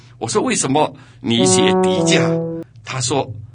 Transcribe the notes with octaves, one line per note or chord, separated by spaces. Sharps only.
F#3
E3